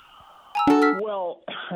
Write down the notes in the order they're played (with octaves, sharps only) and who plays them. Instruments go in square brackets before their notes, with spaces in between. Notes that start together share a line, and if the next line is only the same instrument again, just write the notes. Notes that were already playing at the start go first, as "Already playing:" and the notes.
[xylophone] G#5 A#5 E6
[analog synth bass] D4 [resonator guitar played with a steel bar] F#4 A4
[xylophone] E6 F6 B6